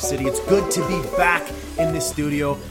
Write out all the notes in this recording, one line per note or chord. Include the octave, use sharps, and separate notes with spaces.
F#4 D5
F#4
C#5
A4
E4 C#5
C5
G4
B4
E4 C5
G4 C5
B4
C#5
G4
D4 D5
D4
D4
F#4 E5
B4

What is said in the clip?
City. It's good to be back in this studio.